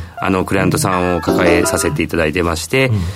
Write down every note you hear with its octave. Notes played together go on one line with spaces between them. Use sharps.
F5
B2 D#3
A5 E6 G#6 A6
F3 A#3 C#4 E4 F#4 G4
D#4 F4 F#4 A4 D5 E5
G4 E5 B5 D#6 F6